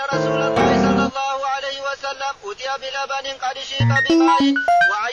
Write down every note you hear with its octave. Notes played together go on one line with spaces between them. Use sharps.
A2 D#3 C5
E2 B2 G3 A#3 C4 F#4
A#2
A#6
E4
B5
C#4
F#6
F5
G6